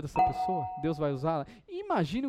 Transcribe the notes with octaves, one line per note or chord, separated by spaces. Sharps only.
F#5 A#5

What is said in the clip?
dessa pessoa? Deus vai usá-la? Imagine